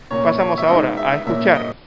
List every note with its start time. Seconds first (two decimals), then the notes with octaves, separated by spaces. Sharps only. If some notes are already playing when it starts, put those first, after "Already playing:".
0.11 A#2 A#3 C#4 C#5
0.40 C#5
0.58 E5
0.68 B2 G#3 B3 D#4 D#5
0.97 E5
1.26 A#2 A#3 C#4 E5
1.55 D#5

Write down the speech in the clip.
Pasamos ahora a escuchar